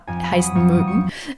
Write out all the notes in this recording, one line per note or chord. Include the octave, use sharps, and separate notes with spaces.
F2 G#5
B5
F#3
D#6
F2 C#6
D#6
F2
C#6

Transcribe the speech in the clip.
heißen mögen.